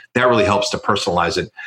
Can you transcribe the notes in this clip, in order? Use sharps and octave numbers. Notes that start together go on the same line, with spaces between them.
D#5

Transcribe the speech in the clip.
that really helps to personalize it.